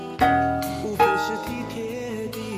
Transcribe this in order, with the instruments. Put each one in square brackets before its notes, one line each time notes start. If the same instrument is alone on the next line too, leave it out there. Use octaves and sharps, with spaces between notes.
[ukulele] C#4 C#5 D#5 F#5
D#4 A#4 G#5 A5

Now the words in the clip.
无非是体贴的